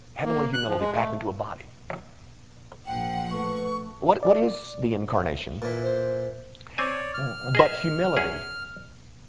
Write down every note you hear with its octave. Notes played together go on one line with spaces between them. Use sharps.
A#3
F#6
F3
G#3
A3
A#1 F3 F#5 G5
A3 B4 C#6
D5
A#2 E3
C5
C4 C#5 D5 G#5
F6
G#4 D#5 E5
E2 C#4 G#4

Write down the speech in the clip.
Heavenly humility packed into a body. What, what is the incarnation? But humility